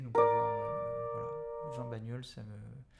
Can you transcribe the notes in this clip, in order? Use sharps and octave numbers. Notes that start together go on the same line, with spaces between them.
A#4 D5